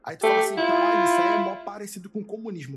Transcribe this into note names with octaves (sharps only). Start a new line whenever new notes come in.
A3 G4
E4 F4